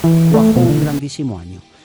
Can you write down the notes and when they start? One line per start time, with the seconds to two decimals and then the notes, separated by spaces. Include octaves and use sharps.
0.04 E3
0.34 A3
0.56 B2
0.69 D3